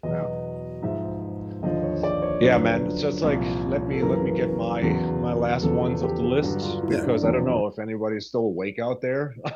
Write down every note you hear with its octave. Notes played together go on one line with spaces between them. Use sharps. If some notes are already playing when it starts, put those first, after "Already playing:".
E2 B2 F#3 D#5
G#2 F3 E5
D#2 D3 F3 D#5
C#5
D5
C#5
F#2 D3 F3 B4
C2 A#2 F3
A4
F#2 C#3 E3 A#4
E2 C#3 F#3
E2 C#3 F3 A4
A4
G4
G4
G2 D3 F#3 F#4
F4
E4
D4
E2 C3 F3